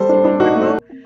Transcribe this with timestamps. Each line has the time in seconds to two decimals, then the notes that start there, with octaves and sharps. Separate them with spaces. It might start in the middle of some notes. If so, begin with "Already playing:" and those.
Already playing: G3 A4 C5
0.09 D4
0.25 D4
0.40 D#4 F#4
0.56 A3